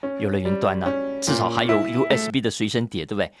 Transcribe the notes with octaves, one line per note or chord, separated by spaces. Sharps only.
C#4
G3
C#4
A#2
E4
A3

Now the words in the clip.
有了云端啊，至少还有 USB 的随身碟，对不对？